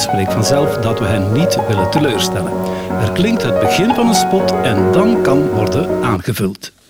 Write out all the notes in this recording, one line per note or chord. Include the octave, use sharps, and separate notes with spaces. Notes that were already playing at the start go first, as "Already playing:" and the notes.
Already playing: G#1 G#5
F#5
F#2 D#5
C#5
G#4
G#1 A#4
G#4
G#1
A#4
G#1 C#5
G#5
G#1 A#5
G#5
F#3
F#2
F#2
F#2
A#4
C#5
D#5
A#3 F#5
G#5
F#3
F#5
F#2 C#5
G#4
A#4
F#2 F#4
D#4
F#2 F#4
F#2
F#3 D#4